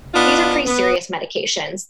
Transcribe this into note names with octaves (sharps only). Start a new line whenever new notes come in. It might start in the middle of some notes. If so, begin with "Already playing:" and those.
B3 D4 D#4 F4
B3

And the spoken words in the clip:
these are pretty serious medications.